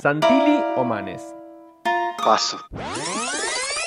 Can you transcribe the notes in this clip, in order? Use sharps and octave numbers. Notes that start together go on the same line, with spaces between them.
E4 D5 F5 A#5
F4 A#5
D6 D#6